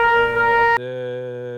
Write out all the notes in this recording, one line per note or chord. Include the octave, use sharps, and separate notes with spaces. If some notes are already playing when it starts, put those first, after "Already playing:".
Already playing: A#4
A#4